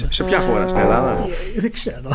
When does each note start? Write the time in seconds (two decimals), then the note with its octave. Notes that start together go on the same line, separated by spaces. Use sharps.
0.21 F#3
0.75 B1 F2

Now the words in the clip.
Σε, σε ποια χώρα, στην Ελλάδα; Ε, δεν ξέρω.